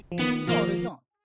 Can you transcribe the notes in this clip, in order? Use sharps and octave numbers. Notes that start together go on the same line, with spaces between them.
F3
D#3 B3
F3 A#3